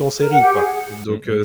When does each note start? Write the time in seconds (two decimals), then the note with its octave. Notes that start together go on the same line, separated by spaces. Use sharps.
0.20 A#4
0.31 F#5
0.41 G4
0.52 G#4
0.63 F#5